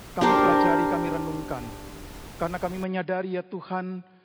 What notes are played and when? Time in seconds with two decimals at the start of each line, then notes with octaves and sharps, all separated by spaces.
0.21 D4 G4 A#4 C5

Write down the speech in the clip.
kami pelajari, kami renungkan. Karena kami menyadari ya Tuhan,